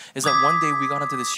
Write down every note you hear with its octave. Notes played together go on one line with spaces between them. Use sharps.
D6 D#6 G#6 B6